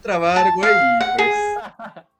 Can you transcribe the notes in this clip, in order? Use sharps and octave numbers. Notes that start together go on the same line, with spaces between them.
A5
F5
F#5
G#4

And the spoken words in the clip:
trabar, güey, y pues.